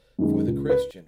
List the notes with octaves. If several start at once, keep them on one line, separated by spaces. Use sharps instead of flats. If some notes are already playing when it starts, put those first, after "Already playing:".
F#2 D#3 G#3
C#2
B4